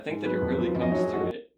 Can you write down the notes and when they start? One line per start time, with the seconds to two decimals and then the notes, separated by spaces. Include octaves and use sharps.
0.09 G#2
0.25 F#3 B4
0.42 F2
0.58 F3
0.75 F#2
0.82 D#5
0.91 F#3 C#5
1.03 G#4
1.14 F#4